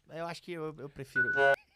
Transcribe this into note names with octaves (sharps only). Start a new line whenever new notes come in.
F#6
C#3